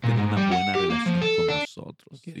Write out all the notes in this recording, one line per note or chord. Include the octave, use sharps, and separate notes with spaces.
A#2
G#2
G3
F#5
G4
A#3
F3
A4
D4